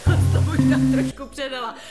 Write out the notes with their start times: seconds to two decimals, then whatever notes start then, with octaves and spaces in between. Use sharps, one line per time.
0.07 F#2 C3
0.58 C#3 C4